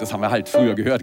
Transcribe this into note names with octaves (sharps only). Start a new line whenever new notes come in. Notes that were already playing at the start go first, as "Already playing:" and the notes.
Already playing: D#3 F#3 D4
D#3 F#3 B3 D4 D5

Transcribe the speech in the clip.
Das haben wir halt früher gehört.